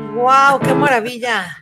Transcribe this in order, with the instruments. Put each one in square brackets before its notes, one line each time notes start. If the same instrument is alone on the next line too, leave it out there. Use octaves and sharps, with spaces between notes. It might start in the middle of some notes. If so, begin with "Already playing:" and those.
Already playing: [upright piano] D3 A3
C#3 E3 A3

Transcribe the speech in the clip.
¡Wow! ¡Qué maravilla!